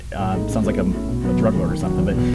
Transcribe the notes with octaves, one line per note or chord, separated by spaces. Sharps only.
A2
G#3 D#4 A4
C#3
G#3 B3 E4 A4
A3
C#4 E4
B2
F#3 B3
F#2
E3 A3
D#3
F#3 C#4 F#4
E2
B2 F#3 B3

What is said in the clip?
Um, sounds like I'm a drug lord or something, but